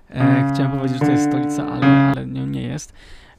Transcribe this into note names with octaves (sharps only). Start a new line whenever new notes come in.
C#3
D3
C#3